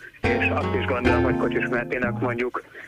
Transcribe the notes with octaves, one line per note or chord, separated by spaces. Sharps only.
F#2 A3 A#3 C4
F#3 G#3
D#2 A#2 C4 F4 A4
C3 D#3 A#3
A#2 G#3